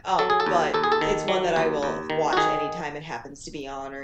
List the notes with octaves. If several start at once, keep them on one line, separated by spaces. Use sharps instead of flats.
F#3 A4
G#4
A4
D#2
D#2 A4
G#4
A4
D#3
F#3
D#2
D#2
D#3
F#4
D#3 G#4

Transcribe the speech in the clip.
Um, but it's one that I will watch anytime it happens to be on or